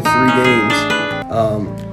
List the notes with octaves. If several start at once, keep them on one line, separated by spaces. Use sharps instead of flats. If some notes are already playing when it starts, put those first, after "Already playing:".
D#4
C#4
G#4
D4
B4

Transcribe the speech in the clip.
three games um,